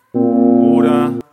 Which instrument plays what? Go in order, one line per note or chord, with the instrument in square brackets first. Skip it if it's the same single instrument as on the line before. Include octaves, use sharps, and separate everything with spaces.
[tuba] A#2 [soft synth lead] C4